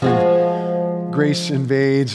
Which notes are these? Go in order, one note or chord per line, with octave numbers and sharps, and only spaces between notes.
F3 G#3 F#4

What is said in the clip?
when grace invades